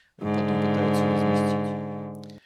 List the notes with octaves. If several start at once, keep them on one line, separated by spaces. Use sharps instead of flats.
G#2 D3